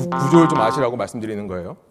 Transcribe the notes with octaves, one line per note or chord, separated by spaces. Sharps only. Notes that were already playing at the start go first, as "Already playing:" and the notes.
Already playing: F3
C3
C3
C3